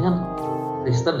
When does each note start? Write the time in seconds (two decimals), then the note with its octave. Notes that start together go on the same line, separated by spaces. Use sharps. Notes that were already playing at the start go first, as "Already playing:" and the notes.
Already playing: C3 G#4
0.09 D#3
0.37 C3 A4
0.66 F2
0.80 A#4